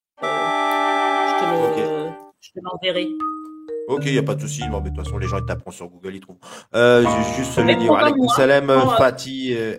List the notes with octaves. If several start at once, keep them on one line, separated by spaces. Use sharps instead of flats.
D4 G4 E5 G#5 D6
D#4
D#6
A#4
D3
D2
A#2
D6
D#2 A#2 D#5 F5 B5 C#6
F3 A#3 B3